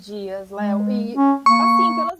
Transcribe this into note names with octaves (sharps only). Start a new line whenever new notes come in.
G#3
C#4
A#3 C#6